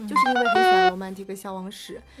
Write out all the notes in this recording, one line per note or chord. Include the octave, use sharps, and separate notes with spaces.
C6
G5
F#5
F5
F#4